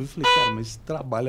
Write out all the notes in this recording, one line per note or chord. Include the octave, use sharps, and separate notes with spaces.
B4